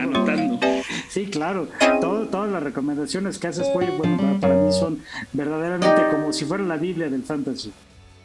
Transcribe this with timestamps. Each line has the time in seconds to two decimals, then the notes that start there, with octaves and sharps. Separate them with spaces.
0.15 G3 A#3 F4 C#5 C6
0.38 F5
0.62 C4 G4 B4 D5 E5 G#5
1.80 C4 C#4 E4 G#4 D#5 D#7
3.59 C#4
3.81 F#4
4.03 F3
4.18 G3
4.43 F#2
5.82 D#4 G4 D5 D#5